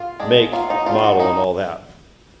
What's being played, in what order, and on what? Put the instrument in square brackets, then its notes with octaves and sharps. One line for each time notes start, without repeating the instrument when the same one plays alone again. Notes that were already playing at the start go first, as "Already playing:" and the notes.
Already playing: [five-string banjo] F4
G#3 D4
F#3 F4
D#4
D4 F4
F#4
F3 D#4